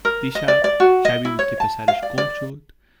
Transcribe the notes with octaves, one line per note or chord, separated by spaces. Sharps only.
A#4
D#5
D5
D5
F#4
D#5
E4
C#5
A5
F5
D5
D5